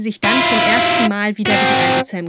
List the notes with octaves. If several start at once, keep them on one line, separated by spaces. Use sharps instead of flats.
E4 F4
C4 F#4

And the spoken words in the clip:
sich dann zum ersten Mal wieder wie die alte Sam